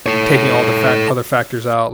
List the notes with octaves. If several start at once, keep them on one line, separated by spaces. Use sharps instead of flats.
A4 C#5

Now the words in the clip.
taking all the fa- other factors out.